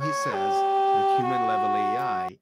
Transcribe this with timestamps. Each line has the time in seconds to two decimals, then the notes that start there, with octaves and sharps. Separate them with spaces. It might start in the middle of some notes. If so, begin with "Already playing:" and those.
Already playing: C#5
0.34 G4
1.25 F#4